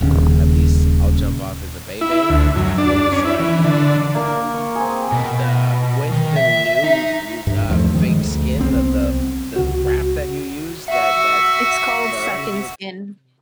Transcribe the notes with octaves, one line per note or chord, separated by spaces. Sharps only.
D#1 D#2 C#3
E4
D2
F#2
D4
C#4
E4
E3
D3
A#3 A#4
C#6
C4 G#4
B2
D#3
E5
D#4
G2
D#2 F3 F#3 A3
F#2 D#3 F3 G#3
D2
C2 B3 C4
C#2 F#4
F#4 E5